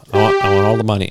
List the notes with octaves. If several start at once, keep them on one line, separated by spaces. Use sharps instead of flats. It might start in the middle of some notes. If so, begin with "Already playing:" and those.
G4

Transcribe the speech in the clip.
I want I want all the money.